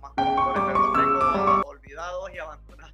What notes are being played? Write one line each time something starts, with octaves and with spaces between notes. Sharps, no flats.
C#3 G5
C#6
G3 D6
C#6
C#3 E6
D6
G3
C#6